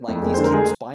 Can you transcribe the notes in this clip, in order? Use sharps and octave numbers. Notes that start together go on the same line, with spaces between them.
F2
G#3 A#4
D3 C5
A#4
G#3 G#4